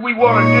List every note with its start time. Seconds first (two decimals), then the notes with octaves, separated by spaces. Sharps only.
0.21 A#2 G#3 D#4 C#5